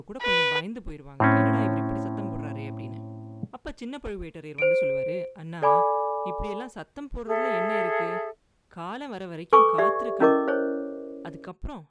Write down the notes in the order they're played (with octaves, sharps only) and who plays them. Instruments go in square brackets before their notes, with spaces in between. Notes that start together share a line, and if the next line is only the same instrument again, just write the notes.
[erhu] B4
[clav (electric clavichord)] A2 C4 C#4
[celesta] C5 D7
A4 D5 G#5 B5 D6
[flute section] G#4 A4 E5
[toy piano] A4 B4 G#5 C#6 D6
G4 D5 E5
C#4 E4 A#4 D#5 D6
C5 C#5